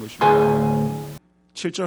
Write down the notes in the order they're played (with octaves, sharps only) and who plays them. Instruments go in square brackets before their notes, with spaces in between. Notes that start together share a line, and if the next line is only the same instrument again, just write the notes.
[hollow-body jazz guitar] D2 A2 G#4 B4 G#5 C6